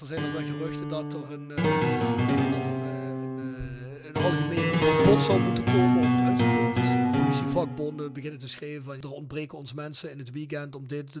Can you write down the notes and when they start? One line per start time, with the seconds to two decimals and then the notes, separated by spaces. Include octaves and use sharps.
0.17 D3
1.58 E3
1.64 D#3
1.81 B2
2.01 A#2
2.18 B2
2.29 C#3
2.37 C3
4.16 D#3
4.19 D3
4.57 E3
4.73 E3
4.81 D#3
4.99 C3
5.05 C#3
5.30 A#2
5.67 B2
6.03 B2
6.39 A#2
6.76 B2
7.13 C#3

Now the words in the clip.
Er zijn al wel geruchten dat er een, eh, ja, dat er, eh, een, eh, een algemeen verbod zou moeten komen op uitsupporters. Politievakbonden beginnen te schrijven van er ontbreken ons mensen in het weekend om dit te